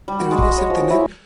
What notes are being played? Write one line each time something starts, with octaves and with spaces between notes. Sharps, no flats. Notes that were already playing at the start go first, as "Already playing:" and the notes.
G3
F#4
G#3
D#5
C#5
F3
E4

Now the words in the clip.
debería ser tener